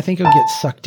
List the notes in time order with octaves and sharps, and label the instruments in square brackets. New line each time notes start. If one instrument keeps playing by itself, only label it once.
[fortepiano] A5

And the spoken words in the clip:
think you'll get sucked